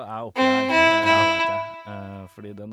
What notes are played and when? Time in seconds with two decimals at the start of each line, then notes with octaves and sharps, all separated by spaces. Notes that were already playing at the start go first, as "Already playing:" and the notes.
0.36 C4
0.71 E4
1.05 E4